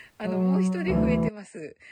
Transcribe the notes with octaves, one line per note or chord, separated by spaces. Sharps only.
F#3
D2 E3